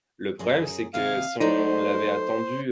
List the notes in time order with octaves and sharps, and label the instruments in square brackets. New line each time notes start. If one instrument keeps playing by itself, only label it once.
[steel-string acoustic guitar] F#2 F#3 G#4
[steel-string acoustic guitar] D#2 C3 D#5 [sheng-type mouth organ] F5
[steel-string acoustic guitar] F#3 A3 D5 [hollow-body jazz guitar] D#4 [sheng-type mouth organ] C5